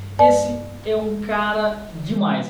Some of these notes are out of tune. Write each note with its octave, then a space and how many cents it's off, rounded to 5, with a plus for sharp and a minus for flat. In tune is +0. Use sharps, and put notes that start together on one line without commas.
D5 +25 A5 -45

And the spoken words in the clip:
esse é um cara demais.